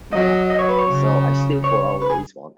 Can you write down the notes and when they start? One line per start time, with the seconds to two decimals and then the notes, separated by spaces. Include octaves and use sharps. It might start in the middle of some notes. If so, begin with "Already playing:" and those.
0.12 F#3 D#5
0.50 D#5
0.59 C#5
0.69 B4
0.79 C#5
0.88 C#3
1.64 C#5
2.02 B4
2.10 G#4